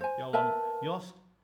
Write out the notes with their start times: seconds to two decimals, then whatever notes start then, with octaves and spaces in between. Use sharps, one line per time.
0.01 C5 G#5
0.33 A#4 B4 E5 A5